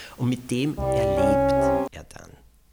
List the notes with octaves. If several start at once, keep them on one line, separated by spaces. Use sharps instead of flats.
C2 G3
C#4
C3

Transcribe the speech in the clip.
Und mit dem erlebt er dann,